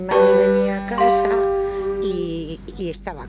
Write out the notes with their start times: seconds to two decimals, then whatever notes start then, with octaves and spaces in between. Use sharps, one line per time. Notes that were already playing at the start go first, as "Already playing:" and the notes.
0.11 G3 G4 B4 D5 A5
0.98 G4 F5 C6